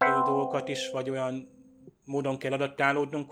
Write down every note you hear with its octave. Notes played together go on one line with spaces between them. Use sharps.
C4 B4 C5 E5 F#5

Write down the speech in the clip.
dolgokat is, vagy olyan módon kell adattálódnunk,